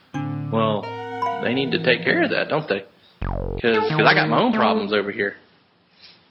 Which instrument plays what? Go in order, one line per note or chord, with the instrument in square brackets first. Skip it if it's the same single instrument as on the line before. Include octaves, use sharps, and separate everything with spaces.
[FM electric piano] A2 C4 [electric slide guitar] D3 [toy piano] D4 D6
[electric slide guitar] A#4 [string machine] F#5
[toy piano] F5 B5
[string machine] E3
F3
[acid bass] F#1
A4
D#3
A3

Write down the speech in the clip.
well, they need to take care of that, don't they? Because cause I got my own problems over here.